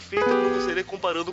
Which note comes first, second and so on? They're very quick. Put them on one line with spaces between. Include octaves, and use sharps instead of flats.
G#4 B4 B3 G4